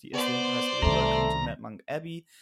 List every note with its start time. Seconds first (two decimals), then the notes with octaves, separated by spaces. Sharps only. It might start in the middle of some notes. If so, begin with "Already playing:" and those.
0.13 B3 C5 D5
0.82 C2 D#3 A3 A#5